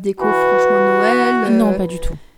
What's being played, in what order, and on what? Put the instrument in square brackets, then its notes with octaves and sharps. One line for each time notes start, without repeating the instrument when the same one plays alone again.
[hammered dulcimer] E3 [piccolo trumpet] F#4